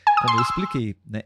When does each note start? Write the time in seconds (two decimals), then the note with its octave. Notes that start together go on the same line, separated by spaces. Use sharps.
0.07 G#5
0.17 D#6
0.28 C6
0.38 E6